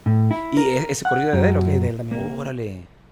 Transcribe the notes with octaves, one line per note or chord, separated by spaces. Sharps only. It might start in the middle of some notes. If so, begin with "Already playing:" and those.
A2
E4
A#4
F#5
F#2
A#3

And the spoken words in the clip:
¿Y e- ese corrido de él o qué? Es de él también. Órale.